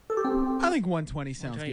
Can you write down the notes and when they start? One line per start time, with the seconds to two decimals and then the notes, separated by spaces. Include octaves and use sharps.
0.10 A4
0.17 G4
0.25 C4